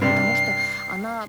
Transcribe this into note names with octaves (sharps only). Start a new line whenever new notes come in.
G2 C3 G3 C7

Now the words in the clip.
да. потому что она она